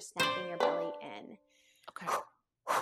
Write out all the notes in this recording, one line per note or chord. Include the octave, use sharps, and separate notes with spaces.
C5 D5
D4 B4